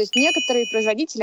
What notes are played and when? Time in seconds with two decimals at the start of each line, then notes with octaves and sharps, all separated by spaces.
0.13 D#7 F#7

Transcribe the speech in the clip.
есть некоторые производители,